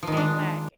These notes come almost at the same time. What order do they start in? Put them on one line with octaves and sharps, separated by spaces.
F3 D#3 G#3 D4